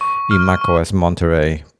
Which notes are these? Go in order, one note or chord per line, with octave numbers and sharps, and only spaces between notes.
C#6
F6
C#6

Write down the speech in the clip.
i macOS Monterey